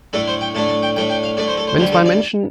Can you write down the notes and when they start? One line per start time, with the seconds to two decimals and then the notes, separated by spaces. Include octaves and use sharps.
0.13 A2 A3 D4 A4
0.28 C5
0.41 G5
0.55 A2 A3 D4 A5
0.68 A5
0.83 G5
0.96 A2 A3 D4 G5
1.10 G5
1.23 F5
1.37 A2 A3 D4 D5
1.48 C5
1.57 A4
1.68 C5
1.78 D2 D3 G3 C5
1.92 A4
2.06 D5